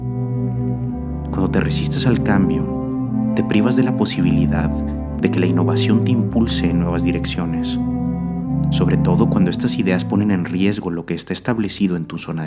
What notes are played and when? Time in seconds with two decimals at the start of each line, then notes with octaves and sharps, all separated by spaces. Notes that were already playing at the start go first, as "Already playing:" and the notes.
Already playing: C2 B2 G3 B3
0.91 D2 D3 F3 B3
1.99 D2 C3 G3 C4
3.07 B2 A3 C4
4.15 D2 D3 A3 C4
5.23 A2 E3 G3 B3
6.31 D2 C3 F3 C4
7.39 D2 C3 F3 B3
8.46 D2 D3 F3 A3 C4
9.55 A2 F3 B3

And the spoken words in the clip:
Cuando te resistes al cambio, te privas de la posibilidad de que la innovación te impulse en nuevas direcciones, sobre todo cuando estas ideas ponen en riesgo lo que está establecido en tu zona